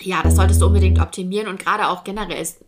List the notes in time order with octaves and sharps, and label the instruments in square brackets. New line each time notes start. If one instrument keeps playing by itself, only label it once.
[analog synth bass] E2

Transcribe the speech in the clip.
ja, das solltest du unbedingt optimieren und gerade auch generell